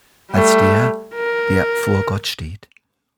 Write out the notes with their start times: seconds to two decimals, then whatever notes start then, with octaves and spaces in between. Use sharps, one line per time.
0.31 G3 A3
1.15 A#4